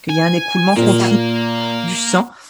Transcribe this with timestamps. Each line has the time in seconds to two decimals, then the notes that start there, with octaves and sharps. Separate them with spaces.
0.09 G#5
0.77 A#2 A#3